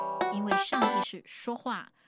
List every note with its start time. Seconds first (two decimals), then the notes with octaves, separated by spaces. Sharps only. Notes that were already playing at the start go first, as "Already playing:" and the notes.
Already playing: E3 G3 C#4
0.21 F#4
0.51 G4
0.73 G4
0.82 G3 B3 D4 A4